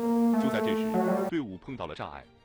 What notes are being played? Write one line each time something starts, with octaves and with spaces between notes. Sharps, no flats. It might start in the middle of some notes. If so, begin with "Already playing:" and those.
Already playing: A#3
A3
F#3
G3